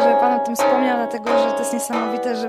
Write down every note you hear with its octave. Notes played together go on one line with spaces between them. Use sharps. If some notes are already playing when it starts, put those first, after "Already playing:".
Already playing: C3 D#3 G#3 C#4
C3 D#3 G#3 C#4
C3 D#3 G#3 C#4
E3 G3 B3